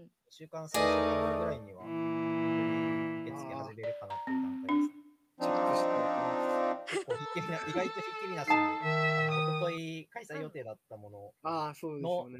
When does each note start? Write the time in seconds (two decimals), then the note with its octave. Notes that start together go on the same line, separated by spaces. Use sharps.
0.74 E2 A3 D#4 G#4 A#4 B4 D5 D#5
1.83 A#2 E3
3.83 D5
4.10 A#5
4.27 C4
4.69 D4
5.40 F3 C4 D4 D#4
7.13 A4
8.47 D#4 A5 C7
8.83 D#3 E5
9.31 D#6